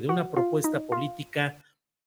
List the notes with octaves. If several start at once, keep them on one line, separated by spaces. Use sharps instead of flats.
F#4 F#5
F4 F5
D#4 D#5
F4 F5